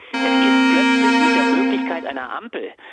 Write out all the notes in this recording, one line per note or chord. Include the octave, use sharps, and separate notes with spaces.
A#3 C4